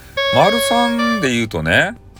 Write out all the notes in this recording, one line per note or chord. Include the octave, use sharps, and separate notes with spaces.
C#5
D5
C#5
D5